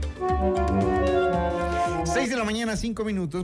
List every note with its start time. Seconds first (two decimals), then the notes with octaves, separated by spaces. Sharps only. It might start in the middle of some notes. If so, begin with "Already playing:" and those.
0.20 F#4
0.38 G3
0.54 F4
0.65 G2
0.83 F#4
1.01 C#5
1.14 F5
1.28 F3
1.52 F4
1.69 F4
1.91 E3
2.07 F4